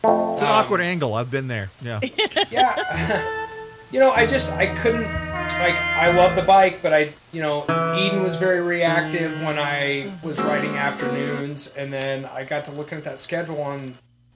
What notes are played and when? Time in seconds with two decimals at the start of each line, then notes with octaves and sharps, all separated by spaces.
0.04 F2 A3
2.66 C6
2.79 F#5
2.94 E2
3.14 A4
4.15 E2 D3 D4 D#4
5.35 F4
6.05 A1 E6 G6
7.69 E3
8.87 D#3
10.37 G#3 A#3 C#4 F#4 C5 E6
10.99 A#3 B3 F#4 B4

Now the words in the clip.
It's an awkward angle. I've been there. Yeah. yeah. you know, I just I couldn't like I love the bike, but I you know Eden was very reactive when I was riding afternoons, and then I got to looking at that schedule and